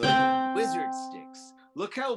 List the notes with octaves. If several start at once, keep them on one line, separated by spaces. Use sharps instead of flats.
C4 G5